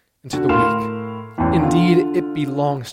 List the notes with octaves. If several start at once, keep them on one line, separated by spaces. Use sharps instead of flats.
D3 F#4
A2 A#4 F5 C6 F6 E7
A1 E2
D3 F4